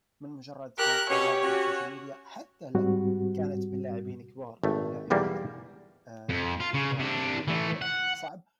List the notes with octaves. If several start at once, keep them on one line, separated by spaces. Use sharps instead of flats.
G4 A#4 F#6
B2 C#4 G4 C#5
C#4 F#4
G#2 G3 C4 F#4
G#1 A3
B1 E2 G3 A#3
F2
F4
C#3
C3 D4
E3 A3
F#5